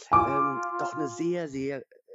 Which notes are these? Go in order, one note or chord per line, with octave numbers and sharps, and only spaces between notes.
F4 G#5 D6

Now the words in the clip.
ähm, doch eine sehr, sehr